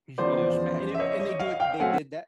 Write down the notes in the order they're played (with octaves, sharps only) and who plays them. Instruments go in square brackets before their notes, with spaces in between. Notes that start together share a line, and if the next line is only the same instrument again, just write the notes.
[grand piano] E2 C#3 F3 C5 D5
E5
C#5 D#5
C#5 D#5
D#5 F5
F5 G5
F#3 A3 C4 F#5 G#5